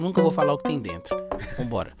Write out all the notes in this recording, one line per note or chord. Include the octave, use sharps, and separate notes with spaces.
F#3 B4
C5
B3 C5
C#5
F#3 D5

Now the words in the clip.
Nunca vou falar o que tem dentro. Vambora.